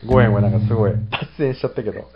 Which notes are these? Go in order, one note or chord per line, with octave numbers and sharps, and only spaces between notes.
A#1 G#2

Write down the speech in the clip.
ご縁はなんかすごい 脱線しちゃったけど。